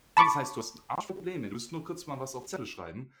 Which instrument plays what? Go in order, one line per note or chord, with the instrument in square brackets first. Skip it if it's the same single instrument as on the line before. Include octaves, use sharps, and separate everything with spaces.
[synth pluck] A5 B5 C#6 D6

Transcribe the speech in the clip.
Na, das heißt, du hast Arschprobleme, du musst nur kurz mal was auf Zettel schreiben,